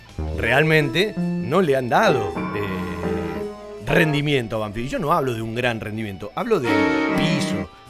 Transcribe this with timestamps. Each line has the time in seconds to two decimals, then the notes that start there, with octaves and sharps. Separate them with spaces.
0.18 D#2
0.45 A#4
0.81 E4
1.17 F3
2.04 E2 G4 G#4 G5
2.35 F1 F#2 D#3 C#6 D7
3.03 F2 D3 E3 G3 A3
3.35 G#3
3.88 G#4 A4 C#5 F5 A#5
6.65 C#4 D#4 F#4 A4 A#4
7.08 D#3 E3 F#3 G3 D4 E4